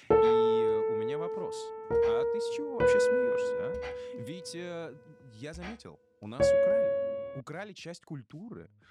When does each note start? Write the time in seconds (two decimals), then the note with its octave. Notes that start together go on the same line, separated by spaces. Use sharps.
0.10 A4
1.91 A#4
2.80 B4
6.40 C#5